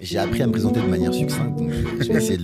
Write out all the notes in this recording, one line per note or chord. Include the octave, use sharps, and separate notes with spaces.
F3
A#2
A3
B3
F#3
B3
D3
D3
A#3
F3
A#2
A3